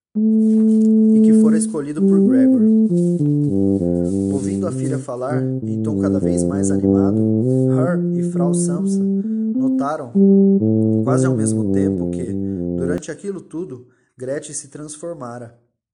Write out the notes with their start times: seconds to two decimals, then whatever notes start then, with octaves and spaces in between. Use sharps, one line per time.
0.16 A3
1.99 G3
2.28 C4
2.59 A3
2.90 F3
3.19 D3
3.49 G2
3.80 F2
4.10 G2
4.40 G2
4.70 C3
5.30 C3
5.62 A2
5.92 G2
6.22 F2
6.52 G2
6.83 G2
7.13 A2
7.43 C3
7.88 F3
8.34 F3
8.78 G3
9.24 A3
9.55 C4
10.15 G3
10.60 A2
11.06 C3
11.36 A2
11.66 G2
11.96 F2
12.27 G2
12.56 F2